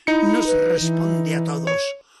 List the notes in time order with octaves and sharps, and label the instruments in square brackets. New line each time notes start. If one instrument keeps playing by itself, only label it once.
[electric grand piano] D#4 C#7 [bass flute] E4
[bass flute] B4
E3
[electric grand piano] C#5